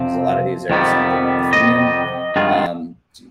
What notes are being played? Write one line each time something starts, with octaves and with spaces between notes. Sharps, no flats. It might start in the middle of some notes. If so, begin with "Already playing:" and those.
Already playing: F2 C3 F3 C4
F2 C3 D#3 G3 B3
D#5
G2 D#3 G#3 B3 F4